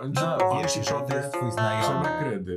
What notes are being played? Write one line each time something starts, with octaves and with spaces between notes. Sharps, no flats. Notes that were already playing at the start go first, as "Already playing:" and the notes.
C4
F#3
C#3
C#3
C#3
F3
A3
F3
D#4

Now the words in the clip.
On ci, No on wiesz, jeżeli to powie, jest twój znajomy. że ma kredyt.